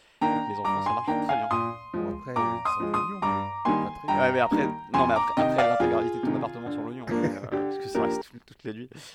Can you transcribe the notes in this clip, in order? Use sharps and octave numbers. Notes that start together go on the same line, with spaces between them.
D#3 A#3 D4 G5 A#5
G2 A#5 D6
G#5 C6
D#3 A#3 D4 G5 A#5
F5 G#5
A#2 C6 D#6
F3 G#3
A#2 A#5 D6
C6 D#6
F3 G#3
C6 D#6
G2 A#5 D6
D#3 G3 A#3 G#5 C6
G2 G5 A#5
D#3 G3 A#3
F2 G#5 C6
A#5 D6
C3 D#3 D#5 G5
D5 F5
F2 F4 G#4
C3 D#3
D3
F3 A#3 D4
D3 G4
F3 A#3 D4 G4 A#4